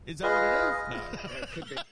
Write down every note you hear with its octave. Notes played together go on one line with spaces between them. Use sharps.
F4 G#4 B4 D#5